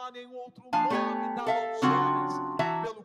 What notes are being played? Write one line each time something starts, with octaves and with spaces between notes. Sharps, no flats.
F3 D4 F5 G#5 A5
A3 B3 G4 C5 C#5 G#5
A4 E5 F5
C#3 F#3 C4 D4 F4 F#4
E3 F#4 E5 A5 A#5